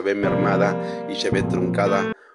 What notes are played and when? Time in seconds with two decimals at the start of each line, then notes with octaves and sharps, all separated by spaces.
0.22 C3 F3 G3 A#3 C4
1.32 A#2 F3 C4
1.86 A3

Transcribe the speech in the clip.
ve mermada y se ve truncada